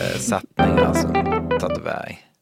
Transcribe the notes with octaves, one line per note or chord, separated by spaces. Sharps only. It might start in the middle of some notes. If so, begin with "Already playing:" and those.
Already playing: C2 B2
E2 D3 G3 C4 G5
B4
E4
G4
G4
A4
B4
D5